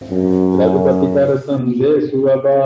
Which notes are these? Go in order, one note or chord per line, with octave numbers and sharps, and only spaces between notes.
F#2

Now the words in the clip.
रघुपति कर संदेश